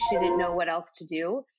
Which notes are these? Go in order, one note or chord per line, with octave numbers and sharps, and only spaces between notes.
A#5
F5
C5
F4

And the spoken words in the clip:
She didn't know what else to do.